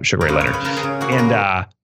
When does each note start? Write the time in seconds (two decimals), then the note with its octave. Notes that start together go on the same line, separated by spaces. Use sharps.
0.21 A#4
0.28 C#3 B4
0.41 C#5
0.47 C#3
0.53 B4
0.65 C#3 A#4
0.77 G#4
0.83 C#3
1.01 A#3 F#4
1.12 B4
1.18 A#3 A#4